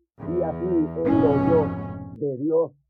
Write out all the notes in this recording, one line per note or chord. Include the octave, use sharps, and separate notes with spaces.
E2
F1 G#2 B2 C#4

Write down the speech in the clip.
y así él lo oyó de Dios